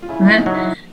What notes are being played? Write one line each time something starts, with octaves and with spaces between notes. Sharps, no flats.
F4
C#3 E4
F#3
D#4
F#3
E4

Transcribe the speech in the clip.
né?